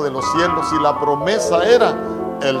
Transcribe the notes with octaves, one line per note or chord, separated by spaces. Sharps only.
C#6
B5 D#6
C#6 E6
B5 D#6
C#6 E6
B5 D#6
A5 C#6
C#5 E5
B4 D#5
A4 C#5
E4 G#4
F#4 A4
E4 G#4
F#4
E4
F#4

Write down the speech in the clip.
de los cielos y la promesa era el